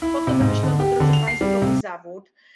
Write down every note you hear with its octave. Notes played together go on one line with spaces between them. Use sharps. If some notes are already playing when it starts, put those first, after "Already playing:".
E4
C3
G#2
D3
G4
D3
F7
C7
G3
C3